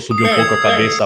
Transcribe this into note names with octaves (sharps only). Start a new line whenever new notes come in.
D#6
C7
C#7
E6
G#6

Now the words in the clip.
subir um Perna, pouco a cabeça,